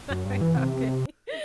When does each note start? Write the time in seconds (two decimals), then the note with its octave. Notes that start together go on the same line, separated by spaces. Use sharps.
0.10 F#2
0.25 G2
0.41 E3
0.56 C3